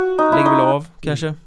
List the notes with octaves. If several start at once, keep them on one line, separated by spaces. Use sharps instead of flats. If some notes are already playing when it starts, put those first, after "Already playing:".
Already playing: F#4
D#4
E4
D#4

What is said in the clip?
Lägger väl av kanske, mm.